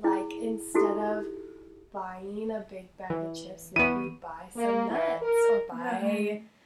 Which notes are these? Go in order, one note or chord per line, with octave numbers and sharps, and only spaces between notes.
E4 G#4
D#4 E4 F#4 G4 A4
E3
E3 B3 C#6 D#7
A#3
E3
A#4